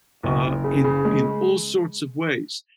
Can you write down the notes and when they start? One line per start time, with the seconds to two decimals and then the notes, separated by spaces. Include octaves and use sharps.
0.23 F#1
0.43 F#1
0.64 C#3
0.84 C#3
1.05 G#3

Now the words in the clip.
uh, in, in all sorts of ways.